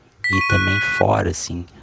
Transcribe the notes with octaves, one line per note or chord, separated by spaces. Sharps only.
B6
C#6
D#7
F#6